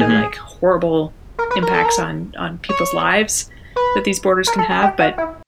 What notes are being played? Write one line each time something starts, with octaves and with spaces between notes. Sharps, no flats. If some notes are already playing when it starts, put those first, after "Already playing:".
Already playing: G#4
A#4
B4
A#4
A4
A#4
C#5
B4
A#4
A4
G#4
G4
F#4
E4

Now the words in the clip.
the like horrible impacts on on people's lives that these borders can have, but